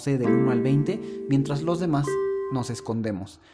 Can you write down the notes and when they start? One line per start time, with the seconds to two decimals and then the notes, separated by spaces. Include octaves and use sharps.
0.24 G#3 A#3 E4 G4 A4
2.04 G4 C6